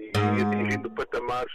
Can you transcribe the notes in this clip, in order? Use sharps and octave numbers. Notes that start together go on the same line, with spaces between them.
G#2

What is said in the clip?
e atingindo patamares